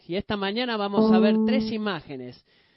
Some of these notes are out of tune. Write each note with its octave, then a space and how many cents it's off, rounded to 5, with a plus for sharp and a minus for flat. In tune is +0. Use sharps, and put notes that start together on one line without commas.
A3 -10